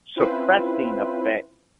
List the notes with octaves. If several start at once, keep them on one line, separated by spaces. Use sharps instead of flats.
C4 C#4 E4 F4 B4 C5